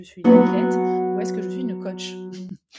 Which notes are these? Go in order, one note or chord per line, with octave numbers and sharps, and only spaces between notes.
F#3 B3 F#4